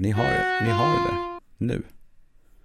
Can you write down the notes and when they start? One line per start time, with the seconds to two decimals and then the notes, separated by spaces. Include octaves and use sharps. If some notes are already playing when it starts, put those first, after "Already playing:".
0.15 F#4
0.67 F4